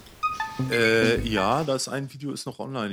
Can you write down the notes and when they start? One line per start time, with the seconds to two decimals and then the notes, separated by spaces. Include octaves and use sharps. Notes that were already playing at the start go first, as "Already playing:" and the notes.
0.23 D#6
0.40 A5
0.59 C3
0.72 C7
0.85 C#7
1.02 B2
1.17 G#1
1.37 A5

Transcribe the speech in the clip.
Äh, ja, das ein Video ist noch online.